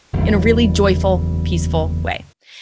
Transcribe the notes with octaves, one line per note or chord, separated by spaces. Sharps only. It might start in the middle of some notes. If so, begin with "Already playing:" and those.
F#1 E2 D3 G3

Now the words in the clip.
in a really joyful, peaceful way.